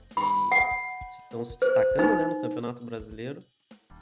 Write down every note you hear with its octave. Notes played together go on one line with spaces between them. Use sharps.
B5
F#5
C5
D#4